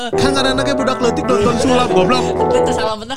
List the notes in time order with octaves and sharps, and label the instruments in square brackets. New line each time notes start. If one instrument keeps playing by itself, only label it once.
[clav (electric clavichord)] E2 [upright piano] G4
[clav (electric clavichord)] B2
B2
A3
E2
A3
E2
E2
[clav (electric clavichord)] E2 [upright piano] F#4
[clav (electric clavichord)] E2
E2
[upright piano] A4
B4
[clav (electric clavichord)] E2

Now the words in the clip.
Kan ngaranna ge budak leutik nonton sulap goblok. Teh salametna